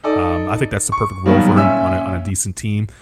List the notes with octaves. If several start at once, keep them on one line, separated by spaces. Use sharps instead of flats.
D#4 A4 D5
C#6
B2 D#3 F#3 G3 A#3
A#2 C#4 E5 E6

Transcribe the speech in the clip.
Um, I think that's the perfect role for him on a, on a decent team.